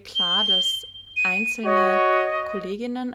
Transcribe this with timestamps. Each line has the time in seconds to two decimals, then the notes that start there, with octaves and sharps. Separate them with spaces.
0.15 G7
1.17 D#7
1.65 F#4 C#5 D#5